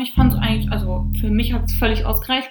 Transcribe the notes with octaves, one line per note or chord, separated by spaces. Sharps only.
E1 C#3